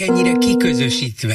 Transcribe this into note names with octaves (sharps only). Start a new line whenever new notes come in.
B3 A#4